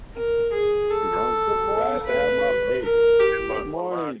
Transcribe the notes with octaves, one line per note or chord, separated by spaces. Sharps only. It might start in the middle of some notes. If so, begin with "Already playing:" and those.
A#4
G#4
A4
B4
A#4
G4